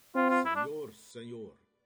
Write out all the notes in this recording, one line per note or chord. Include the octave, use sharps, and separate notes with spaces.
C4 F4
F4
E4
D4